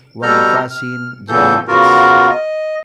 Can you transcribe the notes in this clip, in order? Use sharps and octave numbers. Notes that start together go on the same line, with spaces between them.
B2 G3 A4 A#5 F6 G6
F6
E2 A#2 C#3 E3 A4 G6
C#3 B3 F4 F#4 A#4
D#5